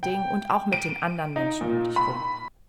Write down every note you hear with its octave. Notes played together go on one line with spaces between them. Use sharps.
G5
D7
D#4
A#2
B5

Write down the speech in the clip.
Dingen und auch mit den anderen Menschen um dich rum.